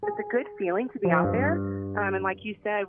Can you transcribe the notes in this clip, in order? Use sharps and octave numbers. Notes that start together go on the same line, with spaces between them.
G#4
F3
G2